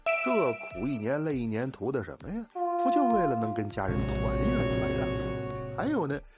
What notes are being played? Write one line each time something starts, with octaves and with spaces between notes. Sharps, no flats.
E5 D7 E7
F4
A#1 A2 C3 G#3 C4 F#4 C#5